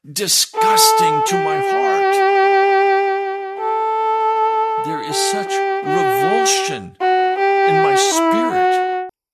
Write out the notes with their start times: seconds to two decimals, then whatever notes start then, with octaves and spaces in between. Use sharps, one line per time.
0.55 A4
1.31 G4
3.59 A4
5.11 G4
5.49 G4
5.87 G4
7.01 F#4
7.39 G4
8.14 E4
8.53 F#4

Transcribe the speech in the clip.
disgusting to my heart. There is such revulsion in my spirit